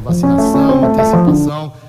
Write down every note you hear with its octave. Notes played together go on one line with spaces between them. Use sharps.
F3
C#4
A3
C#4
C4
A3
A3
F3
D3